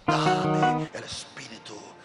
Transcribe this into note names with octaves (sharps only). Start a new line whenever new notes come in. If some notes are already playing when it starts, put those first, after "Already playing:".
D#3 F4
F#3 F#4
D#3
B3 F#4